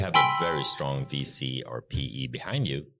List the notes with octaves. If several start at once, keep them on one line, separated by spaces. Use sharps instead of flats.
G5 G#5 B5 C6 E6 B6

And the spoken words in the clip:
have a very strong VC or PE behind you,